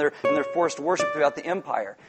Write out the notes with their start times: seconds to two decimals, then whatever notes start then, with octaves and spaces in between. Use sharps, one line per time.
0.25 C#5
1.00 D5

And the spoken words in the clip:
their, and their forced worship throughout the empire.